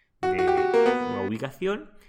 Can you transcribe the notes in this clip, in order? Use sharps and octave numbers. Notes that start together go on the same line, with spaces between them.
F#4
F#4
G4
F#4
A#3
B3